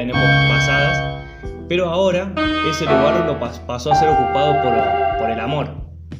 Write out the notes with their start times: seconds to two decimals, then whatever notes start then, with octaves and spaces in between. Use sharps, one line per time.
0.14 C#2 C#6 G6
2.36 D#4
2.87 D3 E3 A3 F#4 E5
3.91 G4 F5 G5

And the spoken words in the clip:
en épocas pasadas, pero ahora ese lugar lo pasó a ser ocupado por, por el amor,